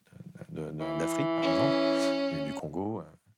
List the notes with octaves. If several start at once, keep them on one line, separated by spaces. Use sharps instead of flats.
E3
C#4